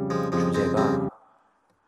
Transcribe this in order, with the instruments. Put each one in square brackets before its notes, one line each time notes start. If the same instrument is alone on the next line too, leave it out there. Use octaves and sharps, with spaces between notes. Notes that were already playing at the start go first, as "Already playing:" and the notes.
Already playing: [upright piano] F2 C#3 G3
[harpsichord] F3 G#3
[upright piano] F2 [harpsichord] F3 G#3
[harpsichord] G#3 C4
[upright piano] C#3 G3 [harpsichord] G#3 C4